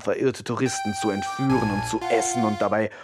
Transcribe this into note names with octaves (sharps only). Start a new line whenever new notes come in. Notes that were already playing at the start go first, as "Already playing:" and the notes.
G5
D6
A#1 G#5 A5
F4 F#5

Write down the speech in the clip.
verirrte Touristen zu entführen und zu essen und dabei